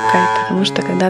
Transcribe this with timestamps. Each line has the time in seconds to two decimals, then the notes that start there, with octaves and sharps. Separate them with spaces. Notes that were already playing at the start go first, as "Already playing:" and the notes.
Already playing: A2
0.55 C#3